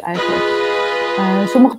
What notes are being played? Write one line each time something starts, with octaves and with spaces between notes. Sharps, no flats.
F4 G#4 B4 D#5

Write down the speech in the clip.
eigenlijk. Uh, sommige